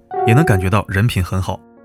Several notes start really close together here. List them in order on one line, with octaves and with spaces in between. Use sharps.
F#5 G4 F#4 F5